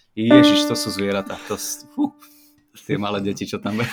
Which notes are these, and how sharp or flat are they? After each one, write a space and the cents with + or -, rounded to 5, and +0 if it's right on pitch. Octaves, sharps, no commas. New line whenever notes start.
D4 +10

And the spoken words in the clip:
Ježiš, to sú zvieratá. To, fú. Tie malé deti, čo tam...